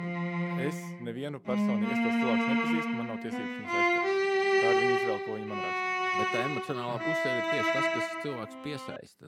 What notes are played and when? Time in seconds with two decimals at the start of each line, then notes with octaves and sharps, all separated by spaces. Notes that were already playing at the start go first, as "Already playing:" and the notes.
Already playing: F3
1.46 G#3
1.84 A#3
3.31 B3
3.67 F4
4.04 G4
5.51 F#4
6.98 E4
8.45 C4